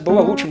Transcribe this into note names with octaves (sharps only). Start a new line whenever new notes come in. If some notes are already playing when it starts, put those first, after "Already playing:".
G#3
A#3
C#4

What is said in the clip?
была лучшим